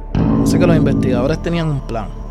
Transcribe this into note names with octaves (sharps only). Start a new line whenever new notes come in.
E1 A1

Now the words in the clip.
Así que los investigadores tenían un plan